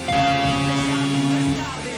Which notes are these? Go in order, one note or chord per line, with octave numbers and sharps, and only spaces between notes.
C#4 F5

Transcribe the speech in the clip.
encanta, incesante. Y no es tarde,